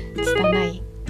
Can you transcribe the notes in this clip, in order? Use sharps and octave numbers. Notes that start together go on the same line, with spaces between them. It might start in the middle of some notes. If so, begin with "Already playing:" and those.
G#4
B4
G#4
D#5
G#4